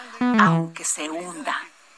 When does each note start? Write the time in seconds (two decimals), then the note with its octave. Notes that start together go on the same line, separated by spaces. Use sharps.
0.21 B3
0.34 A3
0.38 G#3
0.46 E3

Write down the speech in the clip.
aunque se hunda